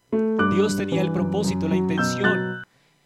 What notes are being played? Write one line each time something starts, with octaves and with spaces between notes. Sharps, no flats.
A3
G2 D6 F#6
G2
E3
F#2
F#2
F#3
B2 E6 G6
F#3 F#6 A6